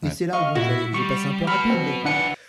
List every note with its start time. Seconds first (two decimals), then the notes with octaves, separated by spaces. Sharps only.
0.33 D#5 F5 C#6
0.55 A#2 E4 F#4
0.94 G3 C#6
1.47 F#4 B4 B5 F6
1.70 F#3 C4
2.05 D#3 D4 B4 F#5 C#7